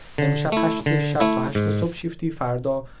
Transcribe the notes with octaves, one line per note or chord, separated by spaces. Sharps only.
D3
A3 E4
D3
A3 E4
G#2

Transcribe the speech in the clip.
امشب هشت شب تا هشت صبح شیفتی فردا